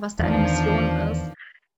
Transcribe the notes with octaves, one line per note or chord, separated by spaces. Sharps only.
E2 D#3 F3 D4